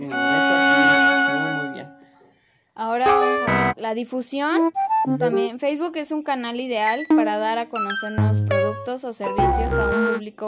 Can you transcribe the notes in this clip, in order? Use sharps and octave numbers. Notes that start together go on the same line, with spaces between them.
C#4 F#5
G#4 F#5 D6
D5
C2 B3 E5 F#5
E4
G5
A5
C4
B4
G4
B6
D#4
E6
G6
G#2
C#5
B4 B5
C2 F4 F#4 G5
F#5
C2 A#4
A3